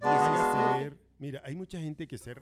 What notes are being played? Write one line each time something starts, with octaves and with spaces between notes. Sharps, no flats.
G#3 B3 D4 F#4 D5
D#5
F5
D#5